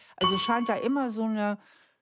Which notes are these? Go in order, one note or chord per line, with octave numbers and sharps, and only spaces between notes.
C#6 F#7